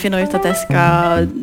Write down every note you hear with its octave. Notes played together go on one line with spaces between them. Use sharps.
D4
G4
E5
C#3
D#2
E5
F2